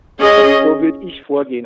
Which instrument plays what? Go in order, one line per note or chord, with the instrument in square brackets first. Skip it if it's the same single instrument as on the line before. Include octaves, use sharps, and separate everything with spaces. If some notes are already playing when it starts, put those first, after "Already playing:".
[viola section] C#4 G#4 D#5